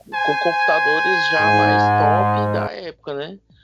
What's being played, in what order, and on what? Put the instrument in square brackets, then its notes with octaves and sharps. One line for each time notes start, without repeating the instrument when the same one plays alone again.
[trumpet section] C5 G#5
[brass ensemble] G#2